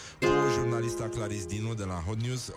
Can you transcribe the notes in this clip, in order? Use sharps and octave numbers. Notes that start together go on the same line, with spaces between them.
G#3 F4 C5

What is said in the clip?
cu jurnalista Claris Dinu de la Hot News.